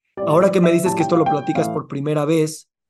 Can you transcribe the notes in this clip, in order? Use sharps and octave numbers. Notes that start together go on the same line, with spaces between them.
A2 G3 D5
D5
E5
A2 G3 A5
G5
F5
G5
A2 E3 A3 F5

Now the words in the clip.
Ahora que me dices que esto lo platicas por primera vez,